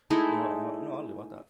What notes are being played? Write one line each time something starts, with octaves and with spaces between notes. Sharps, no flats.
G#3 A3 D#4 E4